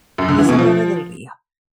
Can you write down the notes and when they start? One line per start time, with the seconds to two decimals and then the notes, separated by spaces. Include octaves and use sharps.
0.18 F#2
0.28 D3
0.39 E3
0.49 B2
0.59 F3